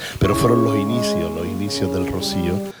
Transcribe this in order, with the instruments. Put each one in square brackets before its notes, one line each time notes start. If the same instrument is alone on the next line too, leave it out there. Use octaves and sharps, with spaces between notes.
[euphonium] C#3 [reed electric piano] E4 C#6
[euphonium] G#3
A#3
C#3
G3